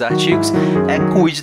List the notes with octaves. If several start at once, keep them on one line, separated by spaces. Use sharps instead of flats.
D#3 F#3 F#4
G#2 E4
D#3 F#3
F#2 G#4
D#3 F#3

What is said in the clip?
artigos, é cuide